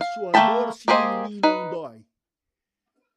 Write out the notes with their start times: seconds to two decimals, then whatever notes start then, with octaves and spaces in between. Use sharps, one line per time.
0.01 F5
0.34 A3 A#3 G5 A5 B5
0.88 A#3 G4 G#4 C5 D#5
1.43 D#4 B4